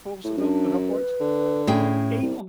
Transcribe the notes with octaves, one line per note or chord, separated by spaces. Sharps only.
A2
F#2 D4
B4
D3
A2 C#4 G#4 G5
C2 C4